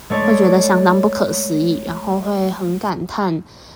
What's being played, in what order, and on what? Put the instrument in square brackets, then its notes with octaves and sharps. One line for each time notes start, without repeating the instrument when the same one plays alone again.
[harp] G#3 A3 C#5 D5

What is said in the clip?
会觉得相当不可思议，然后会很感叹，